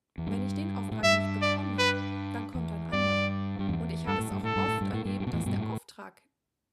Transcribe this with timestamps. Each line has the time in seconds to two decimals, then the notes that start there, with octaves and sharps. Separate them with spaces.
0.18 E2
0.27 G2
0.91 A2
1.03 G2 E5
1.42 D5
1.78 B4
2.55 E2
2.93 G2 D5
3.59 G2
3.69 E2
4.07 G2 A4
4.19 A2
4.31 G2
4.43 A2 A4
4.56 G2
4.68 A2
4.81 G2
4.93 A2
5.05 G2
5.20 G2
5.27 B2
5.33 E2 A2
5.46 G2 B2
5.58 A2